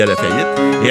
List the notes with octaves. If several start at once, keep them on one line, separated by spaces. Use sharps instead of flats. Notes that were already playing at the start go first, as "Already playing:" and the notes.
C#5
G#3
F#5
C#3
G#5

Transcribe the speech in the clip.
à la faillite. Et